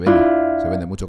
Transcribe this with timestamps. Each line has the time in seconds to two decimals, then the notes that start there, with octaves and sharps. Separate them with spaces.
0.06 D4 E4 F4